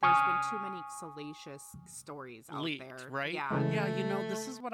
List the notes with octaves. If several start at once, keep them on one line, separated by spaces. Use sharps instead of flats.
G#5 C#6 D#6 F6
C#3 E3 G#3 A3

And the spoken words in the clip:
there's been too many salacious stories out leaked, there. right? Yeah. Yeah, you know, this is what